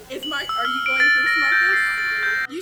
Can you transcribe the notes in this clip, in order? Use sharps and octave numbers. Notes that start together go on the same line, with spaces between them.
F#7
E6
F6
D7
A6
A#6
G6
C7
A6
G6